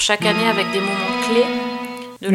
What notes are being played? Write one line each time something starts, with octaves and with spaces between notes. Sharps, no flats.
F3 A#3 E5 D#6
B3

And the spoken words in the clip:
chaque année avec des moments clés de Mhm.